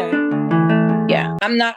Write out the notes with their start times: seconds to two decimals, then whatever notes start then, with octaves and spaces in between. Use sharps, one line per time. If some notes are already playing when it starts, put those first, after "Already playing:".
Already playing: B3 A4
0.12 D4
0.31 D2
0.51 E3
0.69 A3
0.89 E2
1.09 E2